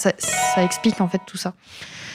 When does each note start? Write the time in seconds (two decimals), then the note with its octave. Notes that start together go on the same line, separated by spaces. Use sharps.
0.23 E5
0.28 D#5
0.33 F#5
0.37 A#5
0.42 B5